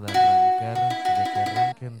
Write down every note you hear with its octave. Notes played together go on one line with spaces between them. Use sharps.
E4
F#4
F#4
E4
F#4
F#4
E4
F#4
E4
F#4